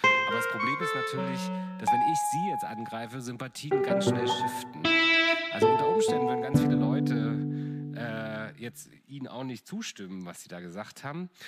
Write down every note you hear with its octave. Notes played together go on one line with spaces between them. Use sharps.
C5
A#4
C#6
A4
F#3
G#5
G4
G3
B2
A5
E4
A4
B3
D3 B3